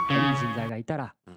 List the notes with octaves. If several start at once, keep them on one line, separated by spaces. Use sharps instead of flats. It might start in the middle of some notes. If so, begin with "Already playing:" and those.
Already playing: C#6
C#3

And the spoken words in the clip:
いい人材がいたらうん。